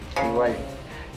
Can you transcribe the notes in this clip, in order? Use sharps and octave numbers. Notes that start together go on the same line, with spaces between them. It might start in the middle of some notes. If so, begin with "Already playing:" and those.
C#3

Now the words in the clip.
igual